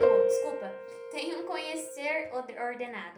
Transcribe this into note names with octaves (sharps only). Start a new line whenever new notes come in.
A#4 C5